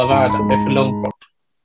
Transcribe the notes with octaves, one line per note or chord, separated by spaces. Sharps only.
A#5
G#2 A5
B5
G#3
A#5
G#3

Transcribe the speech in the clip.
av världen. Det är för långt bort.